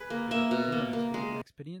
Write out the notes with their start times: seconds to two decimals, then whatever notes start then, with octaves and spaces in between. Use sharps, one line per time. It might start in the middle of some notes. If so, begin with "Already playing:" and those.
Already playing: G#4 B4
0.10 A#3
0.31 A#3 E5
0.51 B2
0.72 A#3
0.93 A#3
1.14 G#3